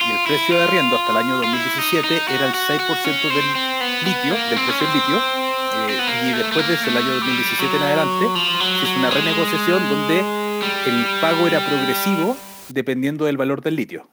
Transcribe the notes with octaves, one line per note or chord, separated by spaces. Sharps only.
F4
E4
F4
F4
E4
D#4
D#4
F#4
F#4
F#4
C#4
C4
C4
B3
B3
A#3
C4
C#4
C4
C4
B3
A#3
A3
A3
A#3
A3
G3
F#3
F3
F#3
F#3
G#3
G3